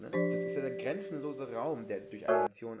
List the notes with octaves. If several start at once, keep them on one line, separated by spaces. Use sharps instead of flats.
F3 D4 G4 C5 D5 B6
A3 F#4 G#4 A#4 C#5 D5 E5 F#6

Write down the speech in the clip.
ne? Das ist ja der grenzenlose Raum, der durch Animation